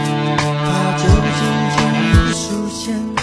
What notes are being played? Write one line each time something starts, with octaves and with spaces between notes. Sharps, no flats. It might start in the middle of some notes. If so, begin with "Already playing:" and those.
Already playing: D3
D3
D3
E3